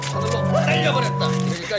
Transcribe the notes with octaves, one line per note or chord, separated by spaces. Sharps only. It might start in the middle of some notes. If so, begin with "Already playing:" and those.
Already playing: C#3 B4
F#2 C#5
D5
C#3 G3
F#5
A#2 F#5
F#3 B5
A#2 C#6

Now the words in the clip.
하늘로 날려버렸다 그러니까